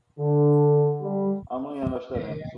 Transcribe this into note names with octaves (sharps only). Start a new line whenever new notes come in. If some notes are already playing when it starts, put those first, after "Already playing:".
D3
G3